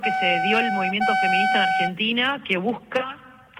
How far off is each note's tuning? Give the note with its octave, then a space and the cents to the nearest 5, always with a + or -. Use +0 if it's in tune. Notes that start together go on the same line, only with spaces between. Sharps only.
F#5 +40
F#5 +45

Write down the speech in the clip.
Que se dio el movimiento feminista en Argentina que busca